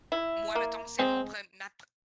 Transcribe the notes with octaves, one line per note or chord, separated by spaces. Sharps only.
E4
A#3
G#3 C4